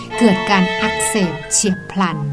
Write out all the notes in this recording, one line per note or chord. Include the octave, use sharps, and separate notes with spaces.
A4 E5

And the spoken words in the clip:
เกิดการอักเสบเฉียบพลัน